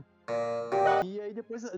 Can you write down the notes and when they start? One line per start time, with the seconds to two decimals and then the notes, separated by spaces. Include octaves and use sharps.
0.28 A#2
0.72 A#2 G4
0.86 D#5 F#5